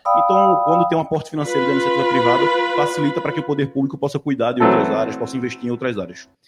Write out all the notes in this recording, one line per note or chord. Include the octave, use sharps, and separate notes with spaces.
D5 F5 G5 B5 D#6 E6
F4 B4 B5
E3 F#3 A3 C4 A4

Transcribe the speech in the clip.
Então, quando tem um aporte financeiro da iniciativa privada, facilita para que o poder público possa cuidar de outras áreas, possa investir em outras áreas.